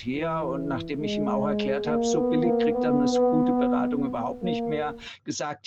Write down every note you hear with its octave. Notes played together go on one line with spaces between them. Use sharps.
E3
G#3
A#3
B3
A#3
B3
B3
A#3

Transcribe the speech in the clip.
Her und nachdem ich ihm auch erklärt habe, so billig kriegt er eine so gute Beratung überhaupt nicht mehr, gesagt,